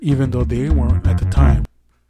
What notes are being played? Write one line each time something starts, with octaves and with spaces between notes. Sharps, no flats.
F2
F#2
D2
G#3
D2
F2
F2
F#2
C#2
G#1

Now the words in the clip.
Even though they weren't at the time,